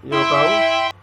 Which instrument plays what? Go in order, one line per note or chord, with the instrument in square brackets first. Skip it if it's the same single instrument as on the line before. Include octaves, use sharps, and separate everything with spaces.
[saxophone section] E4 [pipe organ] E5 G5 C6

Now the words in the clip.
yookaawu